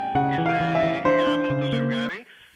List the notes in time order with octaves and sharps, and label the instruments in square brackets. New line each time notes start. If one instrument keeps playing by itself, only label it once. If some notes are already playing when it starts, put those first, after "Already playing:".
Already playing: [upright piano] G5 G#5
[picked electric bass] C#3 [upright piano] F#5
[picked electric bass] E3
[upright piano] F5
[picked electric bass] E3
[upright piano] E5
[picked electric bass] E3
[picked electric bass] D4 [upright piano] C5
[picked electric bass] D4
C#3
A#3